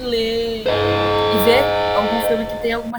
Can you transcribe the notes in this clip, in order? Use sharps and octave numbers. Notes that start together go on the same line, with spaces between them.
C5 D#5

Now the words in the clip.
ler e ver algum filme que tenha alguma